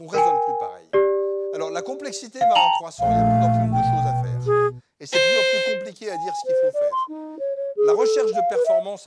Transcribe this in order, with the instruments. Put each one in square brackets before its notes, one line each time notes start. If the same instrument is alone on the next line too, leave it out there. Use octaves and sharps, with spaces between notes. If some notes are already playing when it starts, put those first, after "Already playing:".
[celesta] A#4 G5 G#5
G4 D5
F5
G5 A5 A#5 F7 F#7
[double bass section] A#1 A3 [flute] F5
[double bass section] B2 [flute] G5
[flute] G#4
[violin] C5
[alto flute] G#5
C5
D5
C6
D#4
C#5
C#5
G#4
A4
F5
B4
E5